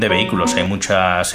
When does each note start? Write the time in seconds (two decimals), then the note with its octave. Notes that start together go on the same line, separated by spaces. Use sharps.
0.09 F#3
0.44 B3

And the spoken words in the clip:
de vehículos. Hay muchas